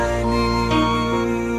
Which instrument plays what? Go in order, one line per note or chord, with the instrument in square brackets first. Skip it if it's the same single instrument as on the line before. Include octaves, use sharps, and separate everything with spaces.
[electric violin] C6
[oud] D#4 [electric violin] C#6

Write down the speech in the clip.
你，